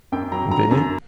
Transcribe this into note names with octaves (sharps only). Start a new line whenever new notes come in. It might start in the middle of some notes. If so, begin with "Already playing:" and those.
F#2 G5
F#3 A#5
D3 A#5
F#2 A#5